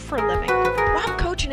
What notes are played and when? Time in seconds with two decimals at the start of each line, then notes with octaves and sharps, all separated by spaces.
0.18 G#4 A#4
0.48 F#4 B4
0.65 B4
0.77 G#4 A#4
1.07 F#4